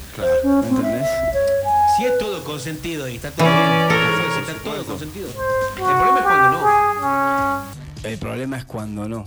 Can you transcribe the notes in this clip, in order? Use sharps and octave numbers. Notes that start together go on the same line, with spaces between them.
C5
C#4
C4
E5
E5
C#5
G#5
B4
E3 C#4 D5
A4 A#4 C#5
C5
F#4
G4
G#4
C#4